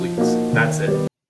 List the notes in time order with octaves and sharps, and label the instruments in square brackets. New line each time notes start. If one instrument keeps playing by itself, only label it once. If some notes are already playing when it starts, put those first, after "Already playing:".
Already playing: [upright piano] F3 D#4
A#3 D#4 F#4
D#3
G3 B3